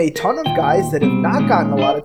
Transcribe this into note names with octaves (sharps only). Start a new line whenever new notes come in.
A#4
D#2 A#2 G5
B2 G3 C4
A#2 D#3 G#3 C#4
D4 E4 G#4 D#5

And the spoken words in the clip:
a ton of guys that have not gotten a lot of